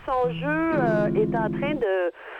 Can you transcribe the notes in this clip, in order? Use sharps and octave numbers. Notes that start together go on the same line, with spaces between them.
E3
D3 E3 G#3 C4 E4 F4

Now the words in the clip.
Son jeu euh, est en train de,